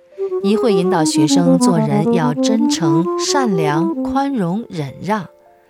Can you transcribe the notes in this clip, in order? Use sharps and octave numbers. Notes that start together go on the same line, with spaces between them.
G4
F#4
G4
G#4
G4
F#4
D#4
D#4
C#4
C4
B3
A3
G#3
A#3
B3
C4
D4
D#4
E4
F4
F#4
G4
E4
C4